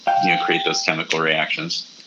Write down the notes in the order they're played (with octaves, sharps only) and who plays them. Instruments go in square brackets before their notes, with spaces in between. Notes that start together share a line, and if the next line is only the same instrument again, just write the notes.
[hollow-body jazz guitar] F5 G5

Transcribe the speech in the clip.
you know create those chemical reactions.